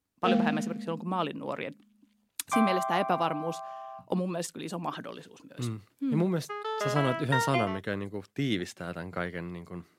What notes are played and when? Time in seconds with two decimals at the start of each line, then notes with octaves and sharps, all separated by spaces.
0.24 G#3 A#3 A#4
2.52 E5 G5 C6 D6
6.49 G#4
6.64 A4
6.80 G#3
6.96 E4
7.32 A#4
7.53 F4
7.67 A3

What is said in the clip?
paljon vähemmän esimerkiksi silloin, kun mä olin nuori. Siinä mielessä tämä epävarmuus on mun mielestä kyllä iso mahdollisuus myös. Mm. Mm. Ja mun mielestä sä sanoit yhden sanan, mikä niin kuin tiivistää tämän kaiken niin kuin